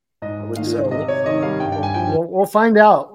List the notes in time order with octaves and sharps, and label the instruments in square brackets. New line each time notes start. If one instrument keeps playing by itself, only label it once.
[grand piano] G#2 D#5
G#2
D#3 F5
G#3
C3 D#5
C3 C#5
D#3 D#5
G3 F5
G2 G5
G5
G2
G#5
F3 G5